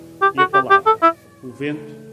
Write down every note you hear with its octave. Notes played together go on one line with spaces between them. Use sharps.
G4
F#4
G4
G4
A4
E4